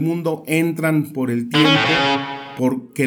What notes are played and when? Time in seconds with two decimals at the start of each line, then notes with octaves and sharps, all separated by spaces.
1.55 D3
1.65 C#4
1.75 A2
1.85 C#3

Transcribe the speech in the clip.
mundo entran por el tiempo porque